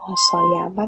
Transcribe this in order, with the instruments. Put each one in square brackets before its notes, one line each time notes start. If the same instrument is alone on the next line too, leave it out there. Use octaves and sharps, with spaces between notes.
[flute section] C6